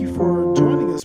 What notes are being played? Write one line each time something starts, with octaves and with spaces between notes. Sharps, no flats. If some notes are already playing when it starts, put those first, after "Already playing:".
Already playing: F2
F3
D3